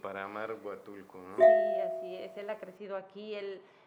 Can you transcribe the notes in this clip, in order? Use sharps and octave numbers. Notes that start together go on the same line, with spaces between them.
F#4 E5 F5